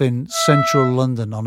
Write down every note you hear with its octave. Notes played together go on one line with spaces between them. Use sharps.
E5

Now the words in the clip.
in central London on